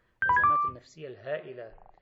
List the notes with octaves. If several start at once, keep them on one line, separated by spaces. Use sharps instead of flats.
G6
B5
G#6
D6